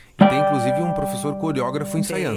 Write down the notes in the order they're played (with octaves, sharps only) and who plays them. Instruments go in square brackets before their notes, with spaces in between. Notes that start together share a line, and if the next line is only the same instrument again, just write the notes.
[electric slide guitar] G3 D5 G5